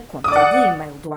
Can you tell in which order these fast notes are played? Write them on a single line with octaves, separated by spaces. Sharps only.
D#6 D6 D5 F#5